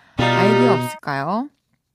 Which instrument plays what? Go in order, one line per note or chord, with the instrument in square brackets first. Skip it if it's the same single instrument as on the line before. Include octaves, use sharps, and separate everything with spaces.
[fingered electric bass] B2 [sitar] G3 F4 [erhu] D#4